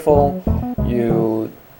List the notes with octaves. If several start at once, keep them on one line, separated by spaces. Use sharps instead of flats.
E3
G#1 G#2 F#3
E1 E2 B2 A3
B3
C#2 B2 G#3
D3 F#3